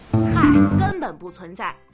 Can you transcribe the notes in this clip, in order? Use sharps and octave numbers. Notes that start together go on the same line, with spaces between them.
A2
D#2
D4
G2
G1